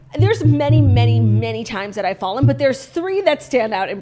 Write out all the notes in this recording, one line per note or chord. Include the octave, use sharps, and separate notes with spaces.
A2
A#2
A#2
A2
G2
A2
A#2